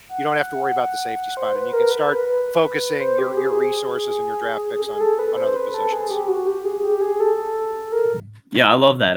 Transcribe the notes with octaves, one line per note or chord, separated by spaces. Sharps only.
F#5
C5
B4
A#4
B4
B4
B4
C5
G4
G#4
A4
G#4
A4
B4
B4
C5
B4
A4
G#4
G4
F#4
G4
G#4
G4
G#4
A4
A#4